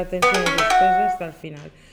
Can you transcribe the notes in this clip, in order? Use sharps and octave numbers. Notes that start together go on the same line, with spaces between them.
B3
G#4
C#4
A3
F#4